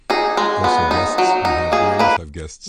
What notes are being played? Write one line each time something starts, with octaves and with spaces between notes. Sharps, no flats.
D#4 G#4
G#3
B3
D#4
F#3
D#4
A#3 G#4
A#3 B4